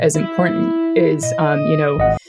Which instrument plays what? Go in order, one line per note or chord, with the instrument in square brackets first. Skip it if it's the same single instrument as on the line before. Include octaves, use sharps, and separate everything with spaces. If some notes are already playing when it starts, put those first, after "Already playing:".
[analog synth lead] E4
D#5
[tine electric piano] G#1 D#5 F#5